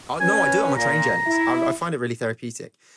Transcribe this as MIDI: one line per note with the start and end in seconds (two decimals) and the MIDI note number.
0.20 0.76 61
0.20 0.76 71
0.20 0.59 80
0.77 1.13 46
0.77 1.56 82
1.27 1.72 64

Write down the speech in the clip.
Uh, no, I do it on my train journeys. I, I find it really therapeutic.